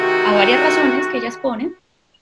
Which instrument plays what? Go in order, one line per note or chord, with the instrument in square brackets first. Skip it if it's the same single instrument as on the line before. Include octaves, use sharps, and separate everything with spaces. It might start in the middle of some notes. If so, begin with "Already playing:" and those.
Already playing: [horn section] C3 D#3 A3 F#4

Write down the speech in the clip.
a varias razones que ellas ponen,